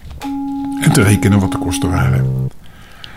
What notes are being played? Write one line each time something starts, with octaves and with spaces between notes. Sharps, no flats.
C#4
C2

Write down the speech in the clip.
En te rekenen wat de kosten waren.